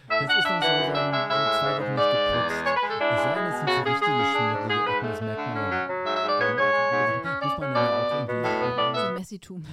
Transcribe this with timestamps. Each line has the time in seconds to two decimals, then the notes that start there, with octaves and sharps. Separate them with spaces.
0.10 A2 E5
0.28 D4 F#5
0.44 D4 E5
0.61 E3 F#5
0.78 F#2
0.95 D4 E5
1.12 G#3 E5
1.30 A2 E5
1.46 G#3
1.64 G#2
1.80 G#2
1.98 G#2 D5
2.14 G#2
2.31 E2
2.49 G#3
2.65 G#3 C#5
2.76 B4
2.83 G#3
2.88 A4
2.99 D4 E4
3.16 G#3
3.34 G#3
3.51 B2
3.67 C#3 F#4
3.84 C#3 G#4
4.01 G#3 G#4
4.19 C#3
4.35 D4
4.52 G#2
4.69 G#2 G#4
4.86 G#2 B4
5.03 A3
5.21 A3
5.38 D3
5.55 C#4
5.72 F#3
5.88 F#3
6.06 G#2 E5
6.16 E5
6.23 G#2
6.29 D5
6.39 B3 C#5
6.56 G#2 C#5
6.73 G#3
6.90 G#2
7.07 E3
7.24 C#4
7.41 C#4 D5
7.59 C#4
7.75 B2 D5
7.92 B2
8.10 B2
8.27 B2
8.44 A2
8.61 B3
8.77 A2 D5
8.94 B3 E5